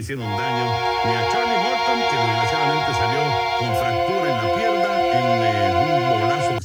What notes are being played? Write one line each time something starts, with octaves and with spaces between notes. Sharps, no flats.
F#4 A#4 F5 G#5
F4 C5 F#5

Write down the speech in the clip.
hicieron daño ni a Charlie Morton, que desgraciadamente salió con fractura en la pierna en eh, un bolazo que